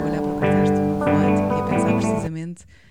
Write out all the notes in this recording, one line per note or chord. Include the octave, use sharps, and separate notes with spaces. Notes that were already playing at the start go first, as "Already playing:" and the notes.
Already playing: D2 D3 G3
G2 D3 G3
D4
G2 D3 G3 B3
B3
A3
B3
A2 G3 B3
A3
A3